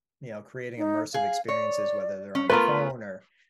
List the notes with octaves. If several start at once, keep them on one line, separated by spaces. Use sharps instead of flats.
D#4
G#4 F5
C#5 D5
C#4
A3 B3 F4 A#4 B4 C6